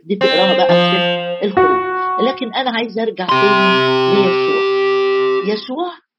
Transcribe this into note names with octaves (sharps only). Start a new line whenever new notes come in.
C4
F3
F#4
G4 C6